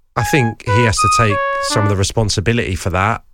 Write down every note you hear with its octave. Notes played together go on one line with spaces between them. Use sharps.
G#5
B4
D#6
C#5
D4